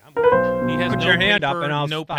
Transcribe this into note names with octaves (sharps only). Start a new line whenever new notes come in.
A#4
B4
B1 C5
B2
B1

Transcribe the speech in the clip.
I'm whatever. He has Put no your hand up paper, and I'll no stop.